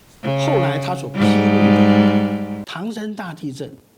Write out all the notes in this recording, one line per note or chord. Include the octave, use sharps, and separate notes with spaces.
C#3
G#2 G3